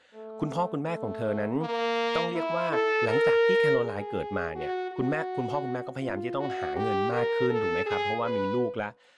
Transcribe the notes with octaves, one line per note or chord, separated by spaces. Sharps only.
A3
A3
A#3
E4
A4
A#4
G#4
F#4
F#4
F4
F#4
G4
A#4
A4
G#4
B4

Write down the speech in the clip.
คุณพ่อคุณแม่ของเธอนั้นต้องเรียกว่าหลังจากที่แคโรไลน์เกิดมาเนี่ย คุณแม่คุณพ่อคุณแม่ก็พยายามที่ต้องหาเงินมากขึ้นถูกไหมครับ เพราะว่ามีลูกแล้ว